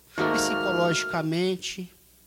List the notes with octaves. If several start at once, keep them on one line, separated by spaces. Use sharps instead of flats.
D#2 G#2 A3 A#3 F#4 A#4 F6